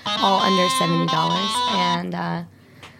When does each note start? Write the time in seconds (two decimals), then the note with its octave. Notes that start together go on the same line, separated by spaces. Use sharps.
0.07 G#3
0.17 A3
0.28 B3
0.40 C4
1.08 C4
1.16 B3
1.30 B3
1.36 A3
1.55 B3
1.67 A3
1.75 B3